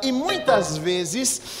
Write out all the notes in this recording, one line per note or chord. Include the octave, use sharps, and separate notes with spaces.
D#5
D#2 D#3 C5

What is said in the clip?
E muitas vezes